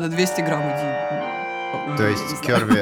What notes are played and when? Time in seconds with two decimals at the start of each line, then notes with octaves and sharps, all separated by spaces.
0.12 G#2 C#3 D5 F#5 A#5
1.20 A#2 F3 G5 B5 C6
1.88 D3 G3 C4 A4 D5 C6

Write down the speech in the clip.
на 200 грамм иди. У- умри, То есть. Керви